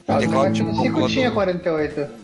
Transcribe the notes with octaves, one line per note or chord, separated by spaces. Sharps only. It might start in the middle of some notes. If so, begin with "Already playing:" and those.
A2
E3
A2
E3
E3
A2
A3